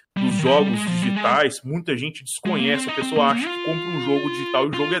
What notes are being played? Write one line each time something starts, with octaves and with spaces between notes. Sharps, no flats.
G3
G3
D#3
F3
G3
G#3
F3
G3
G#3
G#3
A#3
C4
D#4
C4
A#3
A#3
F4
F4